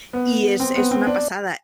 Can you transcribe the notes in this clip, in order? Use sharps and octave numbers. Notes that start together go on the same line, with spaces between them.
B3
C4
B3
C4
D4